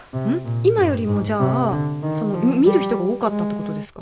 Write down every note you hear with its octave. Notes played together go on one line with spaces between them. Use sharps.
C3
A#2
G2
G#2
C3
D3
D#3
F3
G3
G#3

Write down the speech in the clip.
ん？今よりもじゃあ、その、み見る人が多かったってことですか？